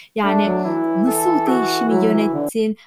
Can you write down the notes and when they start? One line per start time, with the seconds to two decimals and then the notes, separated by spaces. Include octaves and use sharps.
0.23 A3 D4
0.44 F#3
0.64 E3 E4
1.07 A4
1.48 F#4
1.89 F#3 E4
2.10 E3
2.31 D3